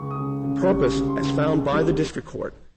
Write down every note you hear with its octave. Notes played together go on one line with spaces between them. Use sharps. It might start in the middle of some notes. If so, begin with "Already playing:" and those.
Already playing: C#2 C#6
D#6
C#3
C#3
G3 C#6
C#3
C6
C#2
C#2
G3